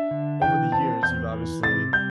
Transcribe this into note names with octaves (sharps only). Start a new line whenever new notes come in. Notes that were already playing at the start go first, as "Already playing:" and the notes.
Already playing: D4 E5
D3
E3 G5
C4 A5
E2 G6
E3
C3 A6
G3 G6